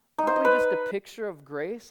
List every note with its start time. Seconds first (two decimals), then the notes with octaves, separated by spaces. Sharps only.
0.18 D#4
0.27 C5
0.36 D#5
0.45 B4